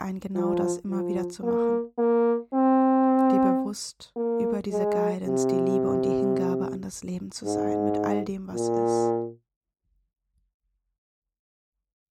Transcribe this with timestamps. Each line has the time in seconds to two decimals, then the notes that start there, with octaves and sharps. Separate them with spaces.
0.35 F3
0.89 F3
1.44 A#3
1.98 A#3
2.53 C4
4.17 A#3
4.71 G#3
5.26 C3
7.45 G#2
8.54 A#2